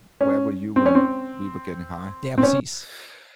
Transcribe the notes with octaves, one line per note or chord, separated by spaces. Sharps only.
C#4
C4
C#4
C4
C4
C#4